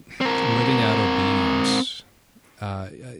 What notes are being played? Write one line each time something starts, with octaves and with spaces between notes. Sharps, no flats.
C4 A#4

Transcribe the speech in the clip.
living out obedience, uh,